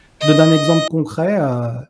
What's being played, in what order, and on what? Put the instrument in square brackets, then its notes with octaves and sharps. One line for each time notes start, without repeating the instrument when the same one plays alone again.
[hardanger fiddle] D#5